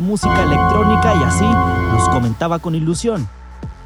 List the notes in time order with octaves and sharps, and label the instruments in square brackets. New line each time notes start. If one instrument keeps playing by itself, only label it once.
[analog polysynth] A1 F2 F#5 C6 C#6 F#6